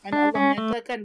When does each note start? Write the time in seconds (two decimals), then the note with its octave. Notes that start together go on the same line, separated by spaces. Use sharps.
0.13 D4
0.35 C#4
0.58 A3